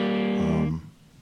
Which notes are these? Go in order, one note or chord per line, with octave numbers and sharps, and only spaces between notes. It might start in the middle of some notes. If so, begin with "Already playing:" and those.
Already playing: G3 A#3